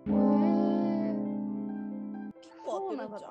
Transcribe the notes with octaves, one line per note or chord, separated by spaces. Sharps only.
G#3 C4 D4